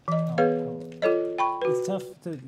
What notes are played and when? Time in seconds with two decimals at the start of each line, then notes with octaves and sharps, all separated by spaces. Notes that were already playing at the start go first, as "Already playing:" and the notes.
0.08 E3 D#5
0.38 B3 G#4 B4 C#5 F5
1.02 F4 A4 C#5 D#5
1.38 G5 B5 C#6
1.62 F#4 B4